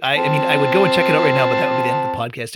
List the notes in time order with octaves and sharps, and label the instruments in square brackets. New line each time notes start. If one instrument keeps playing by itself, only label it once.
[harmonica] C4 A5